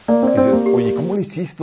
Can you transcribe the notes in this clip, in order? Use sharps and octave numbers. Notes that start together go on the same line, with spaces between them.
A#3 D5
C4 D5
C4
G4
A#3
G4
G4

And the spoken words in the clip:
Y dices, oye, ¿cómo lo hiciste?